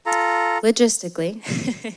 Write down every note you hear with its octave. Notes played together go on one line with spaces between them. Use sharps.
F4 A4 A#5